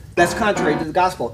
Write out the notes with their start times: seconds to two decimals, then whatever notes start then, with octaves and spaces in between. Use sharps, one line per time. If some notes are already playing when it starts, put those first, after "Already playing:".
0.17 D1 C#2 F3 C5 G6 D#7
0.55 E3 F3 A#3 B3 C#4 D4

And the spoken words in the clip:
That's contrary to the gospel.